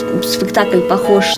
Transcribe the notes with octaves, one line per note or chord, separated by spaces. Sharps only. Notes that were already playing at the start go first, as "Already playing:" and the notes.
Already playing: A#3 D#4 G#4 B4
B4
A#4
B4
A#4
E5 G#5